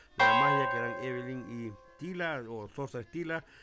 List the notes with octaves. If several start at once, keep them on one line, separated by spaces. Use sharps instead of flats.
C5 C#5 G5 B5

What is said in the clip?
de la magia que eran Evelyn y Tila o Sorcerer Tila,